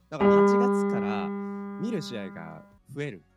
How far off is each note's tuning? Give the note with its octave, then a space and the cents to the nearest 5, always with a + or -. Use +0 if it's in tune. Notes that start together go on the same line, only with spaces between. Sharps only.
G3 +35